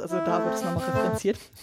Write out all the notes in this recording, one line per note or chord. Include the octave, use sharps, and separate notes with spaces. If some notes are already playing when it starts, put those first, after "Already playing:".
E4
A3
C4
C4
C4
A3 C5